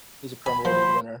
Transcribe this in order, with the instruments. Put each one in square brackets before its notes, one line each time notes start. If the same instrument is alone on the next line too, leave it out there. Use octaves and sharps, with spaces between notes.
[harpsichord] G#5 [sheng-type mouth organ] B5
[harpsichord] F3 [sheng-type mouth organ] C5